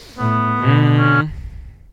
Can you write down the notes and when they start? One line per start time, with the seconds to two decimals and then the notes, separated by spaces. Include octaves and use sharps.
0.18 A2 B3
0.59 B2
0.98 C#4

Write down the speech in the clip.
Hmm.